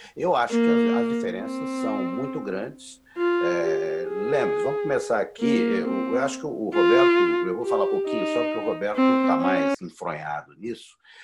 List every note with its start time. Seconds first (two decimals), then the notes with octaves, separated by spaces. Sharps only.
0.51 A#3
1.40 C4
3.18 F4
3.62 G4
4.06 G#4
5.40 A#3
5.84 C4
6.73 F4
7.63 G4
8.07 D#4
8.96 C4
9.40 C#4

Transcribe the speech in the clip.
Eu acho que as, as diferenças são muito grandes. É, lembre vamos começar aqui. Eu, eu, acho que o Roberto, eu vou falar pouquinho só porque o Roberto está mais enfronhado nisso,